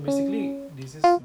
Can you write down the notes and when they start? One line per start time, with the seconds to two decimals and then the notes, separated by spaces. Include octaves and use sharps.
0.08 C#4
1.04 F4